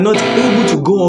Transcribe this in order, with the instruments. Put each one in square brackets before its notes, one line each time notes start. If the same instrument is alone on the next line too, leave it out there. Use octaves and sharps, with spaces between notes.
[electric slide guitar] A#3 A4 B4 E5 F5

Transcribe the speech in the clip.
not able to go